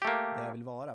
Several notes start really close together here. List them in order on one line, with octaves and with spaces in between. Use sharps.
G4 A3 A#3